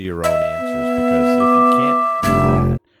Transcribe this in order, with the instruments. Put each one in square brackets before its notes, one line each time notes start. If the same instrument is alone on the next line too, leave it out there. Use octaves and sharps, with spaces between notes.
[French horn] D#5 [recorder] E5
[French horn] B3
[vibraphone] D6
[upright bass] F1 [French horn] G2 [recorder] E5